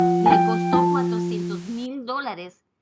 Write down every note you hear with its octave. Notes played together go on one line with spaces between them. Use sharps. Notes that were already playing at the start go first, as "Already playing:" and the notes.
Already playing: F3 F#5
G#5
F3 G5
F3 A5